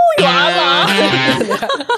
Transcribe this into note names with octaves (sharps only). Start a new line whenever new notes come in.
F3
G3
C3